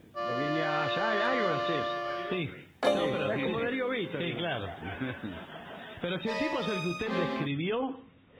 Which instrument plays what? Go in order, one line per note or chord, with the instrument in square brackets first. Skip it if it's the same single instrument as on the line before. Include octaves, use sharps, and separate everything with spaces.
[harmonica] F4 D5
[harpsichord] G#2 C4 C5 [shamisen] C#4 F4 D5
[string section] C#5 D#5 A5 B5
D#6
A3 C4 C#4 G4 G#4 C5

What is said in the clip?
lo guiñas, ay, algo lo haces. Sí. No, Sí, pero es como Darío Vítor. Sí, claro. Pero si el tipo es el que usted describió,